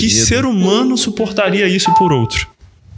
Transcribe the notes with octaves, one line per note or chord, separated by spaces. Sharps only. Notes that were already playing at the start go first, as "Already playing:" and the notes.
A3 F#4 G#4
G3
G#4
A5 E6